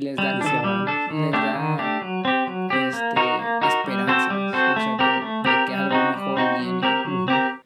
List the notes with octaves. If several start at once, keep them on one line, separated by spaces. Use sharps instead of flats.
G3
D4
A4
G3
D4 A4
D#3
A3 D4 G4
D#3
A3 D4 G4
F#3
C4 G4
F#3
C4 G4
A#3
D#4 F#4 A#4
A#3
D#4 F#4 A#4
G3
C4 F#4 A4 C5
G3
C4 F#4 A4 C5
A3
C4 G4 A#4
A3
C4 G4 A#4
G3
C4 D#4 F#4
G3
C4 D#4 F#4
F#3
C4 G4 A#4
F#3
C4 G4 A#4